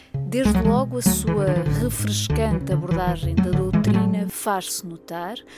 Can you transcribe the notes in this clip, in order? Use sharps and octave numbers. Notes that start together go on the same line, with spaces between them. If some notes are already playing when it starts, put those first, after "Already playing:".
C#3
C#2 G#3
F#3
E3 G#3
B2
D2 F#3 A3
E3
D3
D3
E3
A1 D3
G#2
D2 D3
E3
C#3
D3
E1 E3
E3
E2 C#3
F#3 A3
A1 D3 F#3
E3 G#3
A2 G#3
F#3 A3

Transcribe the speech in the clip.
Desde logo, a sua refrescante abordagem da doutrina faz-se notar,